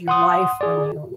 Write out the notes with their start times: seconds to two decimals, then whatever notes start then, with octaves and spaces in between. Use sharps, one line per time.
0.08 F#5 C6 D#6
0.61 G#4 D5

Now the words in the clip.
your life when you